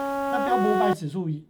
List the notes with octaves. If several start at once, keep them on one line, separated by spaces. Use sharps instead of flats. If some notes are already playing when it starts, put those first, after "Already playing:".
Already playing: C#4
F#4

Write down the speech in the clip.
那标普五百指数。